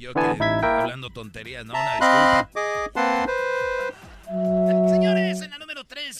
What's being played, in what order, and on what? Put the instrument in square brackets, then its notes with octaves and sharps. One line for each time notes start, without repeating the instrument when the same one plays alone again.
[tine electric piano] D3 E3 B3 G#5 A5
A1 D#4 E4 E5 G#6 B6
A#3 E4 A#4 E5 G5
[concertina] E5 A5 A#5
C4 D#5 F5 B5 C6 F#6
G#4 D#5 D6
A#3 C4 B4 F#5 A5 C6
B4 C5
[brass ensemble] F#3 E5